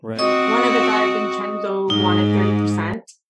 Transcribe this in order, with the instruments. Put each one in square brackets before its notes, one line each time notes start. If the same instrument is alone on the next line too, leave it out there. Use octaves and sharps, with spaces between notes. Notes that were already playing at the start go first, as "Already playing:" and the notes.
[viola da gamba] C4 F#4 [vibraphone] D#5 C#6 D#6
[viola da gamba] G#2 [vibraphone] D#4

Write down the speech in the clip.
Right. One of the guy, Vincenzo, wanted 30%.